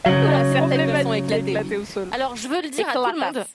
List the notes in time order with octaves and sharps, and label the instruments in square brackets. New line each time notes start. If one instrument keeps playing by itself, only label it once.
[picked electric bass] C#3 F#3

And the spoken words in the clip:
Voilà, Leur certaines problématique sont éclatées, est éclatée oui. au sol. Alors, je veux le dire à tout le monde.